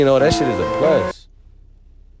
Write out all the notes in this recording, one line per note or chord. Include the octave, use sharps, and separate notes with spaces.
A2 F5
A#3 C5
A2 C5
F#3 C#5